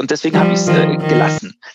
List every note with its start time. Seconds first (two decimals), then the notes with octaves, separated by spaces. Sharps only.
0.33 F3 G3
0.67 D#3 F3
1.01 D#3